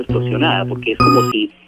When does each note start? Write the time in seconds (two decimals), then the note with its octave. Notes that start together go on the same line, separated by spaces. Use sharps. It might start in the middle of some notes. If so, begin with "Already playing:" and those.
0.09 B2
1.00 B2 D#6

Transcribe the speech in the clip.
distorsionada, porque es como si